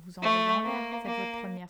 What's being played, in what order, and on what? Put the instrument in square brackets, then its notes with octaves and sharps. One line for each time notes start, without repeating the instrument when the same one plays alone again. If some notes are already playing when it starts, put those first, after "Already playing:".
[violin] A3
A#3
A#3